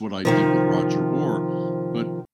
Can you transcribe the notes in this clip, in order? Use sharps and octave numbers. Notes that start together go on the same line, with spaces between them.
C3 D#3 F3